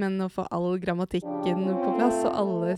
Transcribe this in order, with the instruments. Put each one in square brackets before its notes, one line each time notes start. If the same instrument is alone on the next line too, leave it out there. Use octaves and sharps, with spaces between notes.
[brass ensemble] C#3 F3 G4 [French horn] D4
[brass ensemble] C4 F4 [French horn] C#4
[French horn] A3
A3